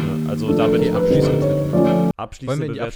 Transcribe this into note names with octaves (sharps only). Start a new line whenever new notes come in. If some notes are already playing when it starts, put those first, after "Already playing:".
Already playing: D#3 G3 A#3
F3 A3 D4 A4
A#4
B4
D3 G3 C4 D#4
C#5
F3 A3 C#4 D5